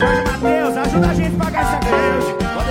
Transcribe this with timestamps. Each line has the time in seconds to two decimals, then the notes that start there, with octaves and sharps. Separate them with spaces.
0.01 F#2 B4 A5 G6 G#6
0.42 C4 A#4 F5
0.94 E2 G2 F3
1.57 F#5 G5 B5
1.92 F#4 G#4 C#5 B5 F6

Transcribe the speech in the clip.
Jorge Matheus, ajuda a gente a pagar essa conta. Pode